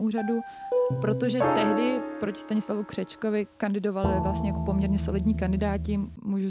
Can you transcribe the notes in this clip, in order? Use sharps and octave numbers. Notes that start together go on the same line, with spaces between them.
G5
B4
C3
C#4 D#4 F4 G#4 A4 C#5
D#2 E3 A3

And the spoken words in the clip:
úřadu protože tehdy proti Stanislavu Křečkovi kandidovali vlastně jako poměrně solidní kandidáti. Můžu